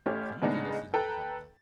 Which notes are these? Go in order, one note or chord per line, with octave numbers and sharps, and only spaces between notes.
A1 A3 C#4 G4 F6
A2 C#3 G#3 B3 D4 D#4
A4 B4 G5 A#5